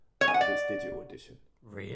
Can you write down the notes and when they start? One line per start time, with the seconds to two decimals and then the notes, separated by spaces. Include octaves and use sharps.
0.21 C#5
0.28 G#5
0.34 F#5
0.41 D5